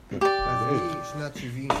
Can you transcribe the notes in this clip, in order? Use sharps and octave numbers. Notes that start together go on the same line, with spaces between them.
G4 D5